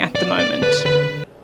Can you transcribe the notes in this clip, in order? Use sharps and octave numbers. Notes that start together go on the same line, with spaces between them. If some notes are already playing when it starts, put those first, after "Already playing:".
Already playing: B2
D5
D5
D3 B4
D3 B4